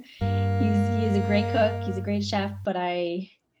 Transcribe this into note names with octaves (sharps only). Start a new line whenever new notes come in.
G2 A#3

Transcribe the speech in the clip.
he's he is a great cook. He's a great chef, but I